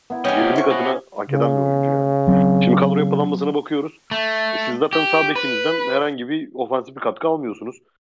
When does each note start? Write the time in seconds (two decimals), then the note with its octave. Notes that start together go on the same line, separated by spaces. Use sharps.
0.10 B3 E4
0.25 C#4 G4 D#5 G5 G#5
0.38 C3 F5
0.56 E4 C#6
0.71 B3 F#4
1.28 C#3
2.28 F#3 C4
4.11 A3
4.93 G4
5.36 B4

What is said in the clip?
20 katına hak eden bir oyuncu yani. Şimdi kadro yapılanmasına bakıyoruz. E siz zaten sağ bekinizden herhangi bir ofansif bir katkı almıyorsunuz.